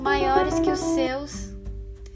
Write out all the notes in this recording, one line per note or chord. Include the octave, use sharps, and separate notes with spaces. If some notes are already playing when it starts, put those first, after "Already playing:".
G4
F#4
F#4
E4
F#4
E4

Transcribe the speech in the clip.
maiores que os seus.